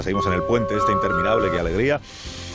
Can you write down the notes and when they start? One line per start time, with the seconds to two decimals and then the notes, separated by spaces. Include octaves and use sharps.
0.14 G4 C#6
0.37 C#5
0.59 C#5
0.74 E6
0.80 G4 C#6
1.02 G4
1.10 F6
1.14 E6
1.25 C#5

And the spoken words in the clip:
Seguimos en el puente este interminable, qué alegría.